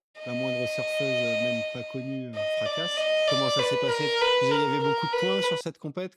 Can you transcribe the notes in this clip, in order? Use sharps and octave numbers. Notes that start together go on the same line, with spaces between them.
D#5
D#5
D5
D#5
D5
B4
A#4
B4
A#4
A#4
B4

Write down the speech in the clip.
la moindre surfeuse, euh, même pas connue, euh, fracasse. Comment ça s'est passé? Déjà, il y avait beaucoup de points sur cette compète?